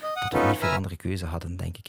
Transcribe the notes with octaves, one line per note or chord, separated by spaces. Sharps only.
D#5
F#5 D#6
B3 C#4 D#4 F4 A4 B4
B4 E5 G#5 A#5 E6 F6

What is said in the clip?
dat we niet veel andere keuze hadden, denk ik.